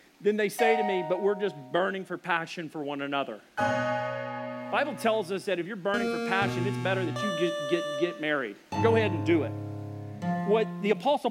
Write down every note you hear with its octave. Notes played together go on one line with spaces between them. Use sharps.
D#5 F#5 G5 A#5
B2 C#5 D#5 G#5 F#6
A#3
B2
D5
G#2 C#3 A5
F3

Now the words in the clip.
Then they say to me, but we're just burning for passion for one another. Bible tells us that if you're burning for passion, it's better that you get, get, get married. Go ahead and do it. What the Apostle